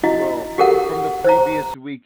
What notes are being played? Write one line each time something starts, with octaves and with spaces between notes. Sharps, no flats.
E4 F#4 D#5
F#4 G4 A4 A#4 F#5
C5 A#5